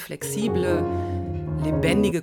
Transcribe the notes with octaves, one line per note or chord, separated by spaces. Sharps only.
C#3 A#4
G#4
F2 F#4
D#4
F#2 F4
F#2
D#2
D#2
D#4
C#3 C#4
B3
C#3